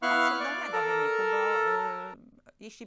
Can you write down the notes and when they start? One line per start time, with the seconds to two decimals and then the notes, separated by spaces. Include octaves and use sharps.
0.02 B3 E4 F5 C#6 F6 F#6
0.40 D5
0.73 A4 A#4